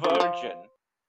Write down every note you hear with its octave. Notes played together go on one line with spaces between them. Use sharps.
D#3
C#3
A3
F3